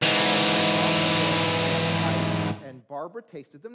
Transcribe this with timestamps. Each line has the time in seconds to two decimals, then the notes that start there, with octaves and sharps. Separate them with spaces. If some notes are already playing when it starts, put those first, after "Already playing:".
0.03 G#2 E3